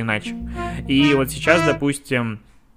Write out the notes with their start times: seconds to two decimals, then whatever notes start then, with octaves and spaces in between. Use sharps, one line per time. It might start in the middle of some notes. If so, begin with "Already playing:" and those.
0.11 F3
0.26 A#3
0.40 B1
0.56 A2 F4
0.70 F3
0.85 A#3
1.01 D#3 D#4
1.16 A#1
1.31 A#1
1.46 G#2 E4
1.61 D#3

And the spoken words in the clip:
иначе. И вот сейчас, допустим,